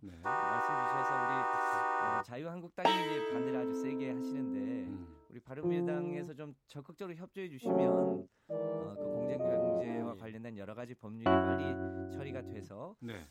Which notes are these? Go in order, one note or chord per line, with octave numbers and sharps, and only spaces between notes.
D#4 F#4 G4 B4
D#4 E4 A4 A#5
C4
F3
C3 F#3 A3 A#3 C#4
D#3 E3 G#3 A#4 D5
E2 A#2 G3 D4 A4 D5
F2 F#3 F4 G#4 D#5
A#3 D4 E4 G4 G#4
F#2 C#4 E4 F#4 F#6